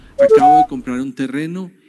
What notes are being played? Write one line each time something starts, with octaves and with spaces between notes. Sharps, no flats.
C#5
A4
F#5